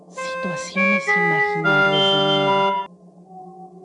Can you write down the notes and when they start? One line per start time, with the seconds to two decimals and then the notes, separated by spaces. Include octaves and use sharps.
0.17 C5
0.76 C#5 D7
1.08 G#4 B6
1.64 G3 F5 F6
1.92 G7
2.47 B5